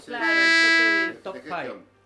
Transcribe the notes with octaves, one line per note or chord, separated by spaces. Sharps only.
E4